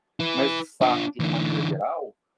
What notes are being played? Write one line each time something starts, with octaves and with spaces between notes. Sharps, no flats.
E4 B4
D4 F4
D3 E3